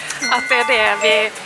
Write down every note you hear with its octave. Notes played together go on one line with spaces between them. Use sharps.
F#6 B6 C7
A5 D6
D#5 E7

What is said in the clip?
Att det är det vi,